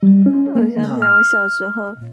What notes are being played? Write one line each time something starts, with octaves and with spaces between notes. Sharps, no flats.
G3
C#4
A#3
F6